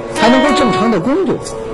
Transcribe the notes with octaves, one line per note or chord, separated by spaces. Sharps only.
D#4
F#4